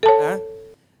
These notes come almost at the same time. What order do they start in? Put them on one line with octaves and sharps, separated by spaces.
A4 A5 C#5